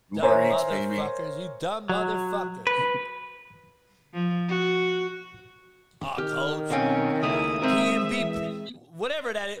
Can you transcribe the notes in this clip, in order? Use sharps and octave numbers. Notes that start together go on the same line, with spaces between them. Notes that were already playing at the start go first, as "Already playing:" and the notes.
A#4 C5 C#5 E5 G#5 A#5
F#3
B4
F3
F#4
D#3 G4 F6
B1 C4 C#4 F5 G5
C#2 A3 A#3 E4 D#6
G#3 C4 A#4 E5
E3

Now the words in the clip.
yeah. Dumb Uber Eats, motherfuckers, you dumb motherfuckers. Ah, coach. PNB, whatever that is.